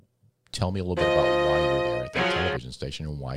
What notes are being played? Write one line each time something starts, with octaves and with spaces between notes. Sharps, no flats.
F3 D#5
F3 F#3 G#4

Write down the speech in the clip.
tell me a little bit about why you're there at that television station and why